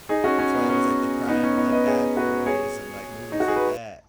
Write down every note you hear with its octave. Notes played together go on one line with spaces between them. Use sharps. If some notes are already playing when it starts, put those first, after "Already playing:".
D#4 G#4
C#4 F#4
C#4
B3
C#4
B3 D#4
C#4
B3 D#4
B4 D#5
G#4 C#5
F#4 B4
G#4 C#5
D#4
F#4
G#4
B4